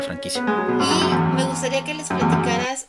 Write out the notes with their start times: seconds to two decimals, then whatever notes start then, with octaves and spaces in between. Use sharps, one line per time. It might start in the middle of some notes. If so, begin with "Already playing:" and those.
Already playing: C#4
0.35 B3
0.47 G#3
0.58 F#3
0.68 B2
0.80 G#2
0.91 F#2
1.01 F#2
1.12 E2
2.10 F#2
2.21 E2
2.32 F#2